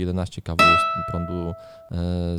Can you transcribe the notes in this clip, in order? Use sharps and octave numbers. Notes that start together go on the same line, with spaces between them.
E5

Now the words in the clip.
11 kW prądu e,